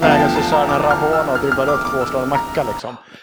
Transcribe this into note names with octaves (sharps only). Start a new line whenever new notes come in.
E2 D3 F3 A3 F5
A5
G5
A5
A#5
D6
F6
E6
F6
F6
D6
D6
E6
A#5